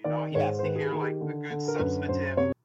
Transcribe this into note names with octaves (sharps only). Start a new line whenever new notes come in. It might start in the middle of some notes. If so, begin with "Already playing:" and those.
D#3 D5
G#2 C#5
C5
C5
D#3 B4
G#4
G4
D#3 G#4
G4
D3
D3
A#4
F#2 B4
F#2 C5
C3 C#5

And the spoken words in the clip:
You know, he Yeah. needs to hear like the good substantive